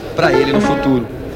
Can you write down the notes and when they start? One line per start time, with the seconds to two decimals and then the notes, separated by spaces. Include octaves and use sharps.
0.23 F4
0.33 A4
0.44 A4
0.54 G#3
0.64 C#4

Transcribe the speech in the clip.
para ele no futuro.